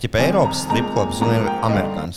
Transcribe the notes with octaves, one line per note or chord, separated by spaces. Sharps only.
F2 C3 D#3 G3 C4 G#5
A#5
A#2 G#3 C4 A#5
G#5
G#2 F3 A#3 A#5
G5
D#5
G2 D3 G3 F5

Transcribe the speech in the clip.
ķipa Eiropas stripklubs un ir amerikāņu